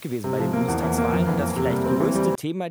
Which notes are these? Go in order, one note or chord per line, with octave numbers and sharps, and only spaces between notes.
C3
F3
A#3
E2
E3
A#3
F2
E3
A#3
C3
G3
C4
E3
G3